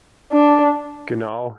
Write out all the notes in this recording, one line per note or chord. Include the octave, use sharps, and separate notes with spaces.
D4